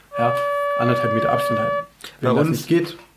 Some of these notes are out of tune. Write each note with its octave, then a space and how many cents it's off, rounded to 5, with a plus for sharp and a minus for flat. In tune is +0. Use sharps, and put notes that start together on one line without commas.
D5 -40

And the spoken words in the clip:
Ja, anderthalb Meter Abstand halten. Wenn Bei das nicht geht,